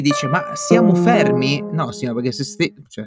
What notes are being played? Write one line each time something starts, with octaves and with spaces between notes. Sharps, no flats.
D5
F3
G#3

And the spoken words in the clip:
dice: Ma siamo fermi? No, signora, perché se sti- cioè,